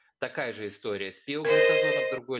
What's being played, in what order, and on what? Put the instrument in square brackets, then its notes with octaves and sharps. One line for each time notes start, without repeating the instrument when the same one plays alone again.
[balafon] A#4 [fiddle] C5 D#5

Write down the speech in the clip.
Такая же история с пиоглитазоном, другое